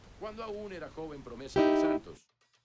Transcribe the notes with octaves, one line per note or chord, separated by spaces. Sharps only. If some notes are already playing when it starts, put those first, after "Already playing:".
D#4 E4 G4